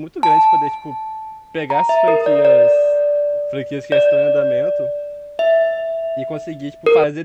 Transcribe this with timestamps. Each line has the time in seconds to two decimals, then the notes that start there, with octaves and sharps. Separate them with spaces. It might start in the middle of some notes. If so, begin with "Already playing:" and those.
0.23 A5
1.70 A#5
1.89 E5
2.08 A#4
2.26 D5
2.45 D5
3.92 D5
5.39 E5
6.86 A#4